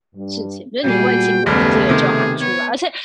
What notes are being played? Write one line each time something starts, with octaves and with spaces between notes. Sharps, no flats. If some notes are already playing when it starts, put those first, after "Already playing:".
G2
A#2 G3 B3 F#4 G#4 G5
F#1 D#2 C#3 G3 A3 B3 G4 G#4
C3 D#3
B3 C#5